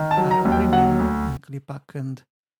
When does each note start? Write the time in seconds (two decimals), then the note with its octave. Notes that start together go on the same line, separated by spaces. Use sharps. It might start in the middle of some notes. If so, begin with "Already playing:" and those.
Already playing: D#3
0.11 A5
0.17 F#3
0.31 A#5
0.45 D#2
0.52 G5
0.73 F#3 F#5
0.99 D2